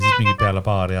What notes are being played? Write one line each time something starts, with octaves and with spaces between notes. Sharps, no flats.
C5
B4
C5
D5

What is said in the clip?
siis mingi peale paari